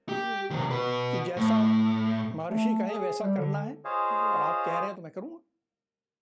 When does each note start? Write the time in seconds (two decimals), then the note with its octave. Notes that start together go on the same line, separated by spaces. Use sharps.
0.09 G4
0.50 C3 D#3
0.71 F#4 B4
1.37 A2
2.48 A3
2.89 G#4
3.20 G3
3.37 D3
3.85 F4 G#4 C5 C#5 D#5 F5